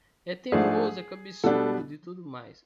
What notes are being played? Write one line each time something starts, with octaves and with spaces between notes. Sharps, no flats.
G#2 F3 A3 D4 G#4
B2 G3 B3 D4 A4